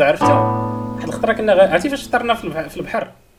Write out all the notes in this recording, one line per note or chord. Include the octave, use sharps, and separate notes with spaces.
A2 B3 D4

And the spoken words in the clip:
عرفته. واحد الخطرة كنا غ... عرفتي فاش فطرنا في البح- في البحر؟